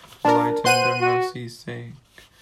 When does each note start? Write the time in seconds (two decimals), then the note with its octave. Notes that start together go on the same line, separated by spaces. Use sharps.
0.25 D4 A#4 A5
0.65 B4 C5 F#5 C6 F#6 D#7
1.00 F#4